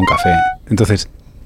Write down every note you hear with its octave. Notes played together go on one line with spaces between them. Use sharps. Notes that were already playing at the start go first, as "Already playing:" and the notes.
A#5
C6
C#6
F5
F#5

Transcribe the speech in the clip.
un café. Entonces,